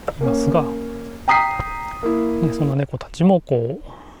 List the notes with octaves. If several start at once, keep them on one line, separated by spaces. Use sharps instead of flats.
A#3 C#4 C#5
G5 A#5 D#6 B6 C7
A#3 E4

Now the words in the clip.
いますがね、そんな猫たちもこ